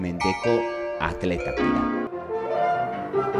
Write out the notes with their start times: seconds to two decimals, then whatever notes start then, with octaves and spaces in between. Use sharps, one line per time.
0.20 G#5 A#5 D6 B6 C#7 D7
0.43 F4 D5
1.38 B4 C5
1.57 A#3 C4 D4 F4 G#4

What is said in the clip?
mendeko atletak dira.